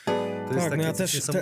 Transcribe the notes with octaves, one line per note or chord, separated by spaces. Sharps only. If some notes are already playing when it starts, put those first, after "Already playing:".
G#2 F#3 B3 G#4 B4 D5 A5